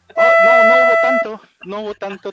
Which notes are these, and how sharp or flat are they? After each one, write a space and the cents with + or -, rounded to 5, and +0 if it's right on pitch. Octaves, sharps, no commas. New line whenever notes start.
E5 +15